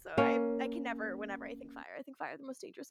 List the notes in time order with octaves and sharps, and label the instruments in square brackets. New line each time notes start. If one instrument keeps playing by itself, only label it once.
[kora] A#3 C#4